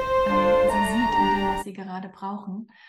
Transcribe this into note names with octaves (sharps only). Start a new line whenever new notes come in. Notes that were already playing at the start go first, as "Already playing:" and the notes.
Already playing: C5
D4 F4 A4
A3 D4 A4 A#5
D4 G4